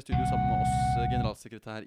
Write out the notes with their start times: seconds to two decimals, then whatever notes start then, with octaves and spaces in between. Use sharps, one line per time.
0.12 D#1 C2 F#5